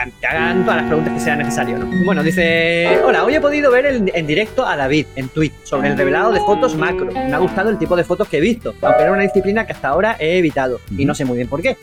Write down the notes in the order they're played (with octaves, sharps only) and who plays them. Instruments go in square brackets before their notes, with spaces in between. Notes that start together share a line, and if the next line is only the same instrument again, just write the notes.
[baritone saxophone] A#2 [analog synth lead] F#4
[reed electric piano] F#3 [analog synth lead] A#6
[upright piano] F#4 G4 A4 D#5
[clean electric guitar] G#2
F#3
G#4
D#3
F#3
C4
A2
[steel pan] D5 D#5 F#5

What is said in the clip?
que hagan todas las preguntas que sea necesario, ¿no? Bueno, dice, hola, hoy he podido ver en, en directo a David en Twitch sobre el revelado de fotos macro. Me ha gustado el tipo de fotos que he visto, aunque era una disciplina que hasta ahora he evitado y no sé muy bien por qué.